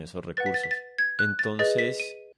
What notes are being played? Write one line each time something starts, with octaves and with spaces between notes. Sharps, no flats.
B4 F#5 A6
B6
A6
B6
A6
G#6
F#6
A6
G#4 B4 D#5 A6
B6
D#7